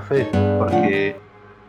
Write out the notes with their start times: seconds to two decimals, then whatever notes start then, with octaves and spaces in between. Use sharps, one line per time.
0.16 D#4 A4 C#5
0.33 G2 B3 G#4
0.70 A2 C#3 F3 D4 F4 F#5
0.93 D#3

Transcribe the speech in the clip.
fe, porque